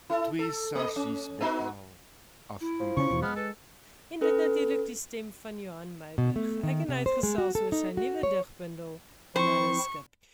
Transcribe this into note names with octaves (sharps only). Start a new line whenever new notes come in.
E4 A4
A4
A#3 D#5
C#4
B3 D#4 F#4
E4
F3
C#3 C#4 C#6
E2 B2
G#3 B3 F6
A4 B4
C#4 A4 B4
B2
A3
D#3
C3
C5
G#3
F#4
A4
D#4
F#4
C#5
F3 C4 E4 C5 C#6